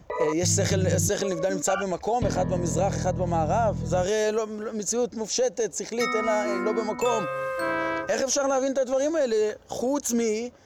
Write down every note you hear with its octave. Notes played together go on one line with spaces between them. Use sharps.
A4 B4 D5 D#5 B5
G#2 E3
G2 D#3 F3
C#5
D4
F5 G5 D6 F6 F#6
E1 G2
B3 D#6 E6 A#6 C#7
F4
C#3 C5 D#6 E7
G2 C#3 E4 G6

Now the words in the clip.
אה, יש שכל, שכל נבדל נמצא במקום, אחד במזרח, אחד במערב? זה הרי לא, מציאות מופשטת, שכלית, אין לה, לא במקום. איך אפשר להבין את הדברים האלה חוץ מ...